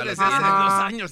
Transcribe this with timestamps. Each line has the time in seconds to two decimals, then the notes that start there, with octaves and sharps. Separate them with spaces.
0.19 G3
0.30 C#4
0.41 G3